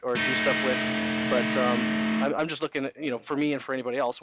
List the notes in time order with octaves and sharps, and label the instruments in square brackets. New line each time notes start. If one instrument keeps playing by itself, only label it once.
[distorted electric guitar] A3 D#4